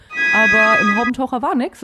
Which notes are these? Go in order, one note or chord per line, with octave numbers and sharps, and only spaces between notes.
D#6 G#6 B6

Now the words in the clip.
aber im Haubentaucher war nix.